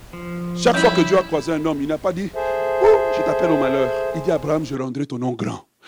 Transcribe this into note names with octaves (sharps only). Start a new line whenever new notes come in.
F3
D#3 G3 C#4 E4 G6
G#4 A4 C5 E5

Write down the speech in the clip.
Chaque fois que Dieu a croisé un homme, il n'a pas dit Oh, je t'appelle au malheur. Il dit Abraham, je rendrai ton nom grand.